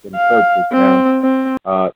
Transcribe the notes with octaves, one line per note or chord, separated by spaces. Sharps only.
F5
C4
C4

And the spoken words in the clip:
and purpose now uh,